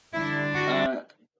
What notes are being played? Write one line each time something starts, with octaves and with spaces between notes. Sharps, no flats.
D3 G3 D4 E4
F#4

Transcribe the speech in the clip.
Uh,